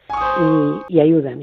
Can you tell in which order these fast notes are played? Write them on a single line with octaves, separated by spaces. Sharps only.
G#5 C#6 D#6 C5